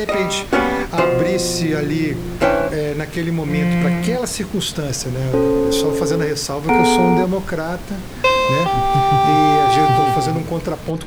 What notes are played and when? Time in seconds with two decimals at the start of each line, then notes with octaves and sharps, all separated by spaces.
0.09 G3 D#5
0.53 G3 A#3 B3 C#4 F#4
0.98 B2 F3 C5
2.41 C2 E3 C#4 D4 G5
3.46 F3
5.33 C#4 A4 C5
6.69 B3 G#4 A4 F#5 A#5 D7
8.24 C5
8.66 G4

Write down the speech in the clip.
repente abrisse ali eh, naquele momento para aquela circunstância, né? Só fazendo a ressalva que eu sou um democrata. Né? E a gente estou fazendo um contraponto